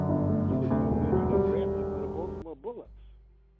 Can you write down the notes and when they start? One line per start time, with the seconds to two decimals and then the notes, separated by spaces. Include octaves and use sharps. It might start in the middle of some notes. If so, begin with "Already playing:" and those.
Already playing: F#2 D3
0.09 G1
0.29 A3
0.51 C3
0.70 D2
0.91 E1
1.12 F#3
1.33 G3